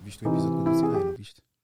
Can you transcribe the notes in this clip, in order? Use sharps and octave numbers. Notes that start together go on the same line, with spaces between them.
C3 E3 D#4
E4
G#4
G4